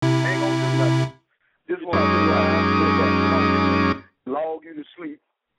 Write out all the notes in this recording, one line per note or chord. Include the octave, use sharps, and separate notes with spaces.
C3 E4
F#2 G#3 C#4 D#4 D6